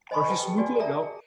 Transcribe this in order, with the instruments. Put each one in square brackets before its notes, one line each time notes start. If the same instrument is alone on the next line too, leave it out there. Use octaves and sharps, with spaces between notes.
[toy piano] C5 D#5 G#5 A5 B5 C#6
A4 B4 G5 A5
G4 G#4
F#4 G4 D5 G#5
A4 A#4 D5 E5 A5 A#5
G#4